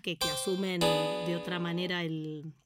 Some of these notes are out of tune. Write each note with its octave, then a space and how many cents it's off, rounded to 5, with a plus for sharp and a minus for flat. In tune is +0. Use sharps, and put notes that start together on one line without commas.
C5 +0 G5 +0 D6 -15
B3 +0 D4 +10 G#4 +0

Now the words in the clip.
que, que asumen de otra manera el,